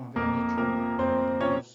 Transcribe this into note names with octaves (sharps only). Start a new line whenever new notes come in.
F2 A#3 A#4
C3 F3 A#3 A#4
F2 C4 C5
C3 F3 C#4 C#5